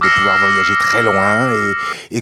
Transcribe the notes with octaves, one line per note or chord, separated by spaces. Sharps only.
D6 E6 F6 A#6 C7 C#7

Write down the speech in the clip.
de pouvoir voyager très loin et, et